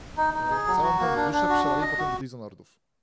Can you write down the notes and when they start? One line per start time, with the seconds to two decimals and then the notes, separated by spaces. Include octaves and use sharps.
0.18 D#4
0.34 D#4
0.50 G#4
0.67 F#3
0.83 F#4
0.99 A#3
1.16 D4
1.32 D4
1.49 F#4
1.65 D4
1.81 D#5
1.98 F#4